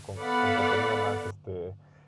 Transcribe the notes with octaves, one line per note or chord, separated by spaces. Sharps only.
B3 A4 D5 F5 F#5 B5